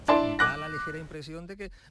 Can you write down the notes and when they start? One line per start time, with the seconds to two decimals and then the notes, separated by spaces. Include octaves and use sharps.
0.08 D4 E4 D5 A5 C6
0.39 D6 F#6 A#6